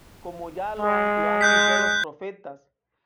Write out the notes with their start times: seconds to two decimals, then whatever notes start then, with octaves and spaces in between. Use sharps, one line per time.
0.79 G#3
1.41 F#6 G6 B6